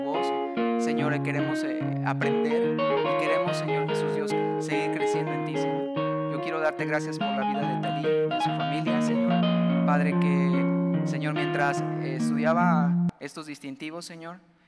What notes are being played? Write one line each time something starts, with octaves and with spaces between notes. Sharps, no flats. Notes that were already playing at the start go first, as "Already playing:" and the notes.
Already playing: C#4
F4 G#4
A#3 F4
C#3
D#4
C#3
A#3 G#4
A#4
D#3
C#5
G#4
A#4
F4 C#5
C#5
D#3 D#5
G#4
G#3 A#4
D#3 G#4
D#4 G#4
G#4
D#3
F4
C#4 G#4
D#3 C#5
F4
D#3
G#3 F5
G#5
F5
D#3 G#5
F5
D#4 A#4
F5
G#5
D#3 F5
F5
A#3 D#5
A#4
C#5
F3 F5
D#5
C#4
F3
C#4
D#3
F4 F5
D#3
A#3
F3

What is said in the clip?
voz. Señor, queremos eh, aprender y queremos, Señor Jesús, Dios, seguir creciendo en ti, Señor. Yo quiero darte gracias por la vida de Talí, de su familia, Señor. Padre, que, Señor, mientras eh, estudiaba estos distintivos, Señor,